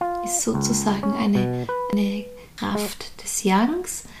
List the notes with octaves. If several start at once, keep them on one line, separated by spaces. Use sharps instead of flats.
F4
C#2
C#4
B2
B4
G#3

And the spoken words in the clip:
ist sozusagen eine, eine Kraft des Yangs,